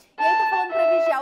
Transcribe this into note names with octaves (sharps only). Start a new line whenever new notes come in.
A5
E5